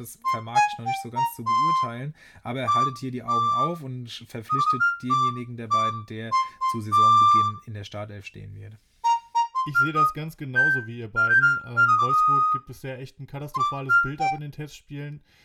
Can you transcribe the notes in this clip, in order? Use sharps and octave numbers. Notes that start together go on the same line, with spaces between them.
C6
G#5
G5
A#5
C6
D6
D6
D#6
D6
D#6
F6
D6
D6
C6
C6
D6
A#5
A#5
C6
F6
D#6
G6
F6
G6
F6
F6
D#6
D6
D#6
C6
D6
F6
G5